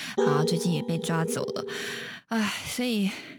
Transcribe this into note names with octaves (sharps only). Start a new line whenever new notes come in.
A#3 G4 G#4 A#4 B4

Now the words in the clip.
好，最近也被抓走了。唉，所以